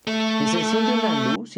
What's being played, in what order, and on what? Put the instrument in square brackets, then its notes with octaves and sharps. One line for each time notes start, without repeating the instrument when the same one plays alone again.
[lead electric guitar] A3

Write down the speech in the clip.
ni se enciende una luz